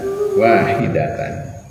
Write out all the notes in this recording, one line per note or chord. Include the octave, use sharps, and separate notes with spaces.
G4
G#4
G4
F4
G4